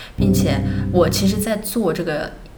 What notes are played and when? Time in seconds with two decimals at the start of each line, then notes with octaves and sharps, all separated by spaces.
0.18 B1 G2 C3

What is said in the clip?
并且我其实，在做这个